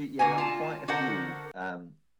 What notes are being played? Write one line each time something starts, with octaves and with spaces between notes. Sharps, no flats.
D3 A#3 F#4 G#5
F4 A5
D3 F#4 A4 A#4 C5 F#5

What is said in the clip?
Yeah, there are quite a few um,